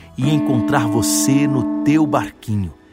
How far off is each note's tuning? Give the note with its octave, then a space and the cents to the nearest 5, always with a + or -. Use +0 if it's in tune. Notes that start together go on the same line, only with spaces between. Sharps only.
A3 -20 D4 +30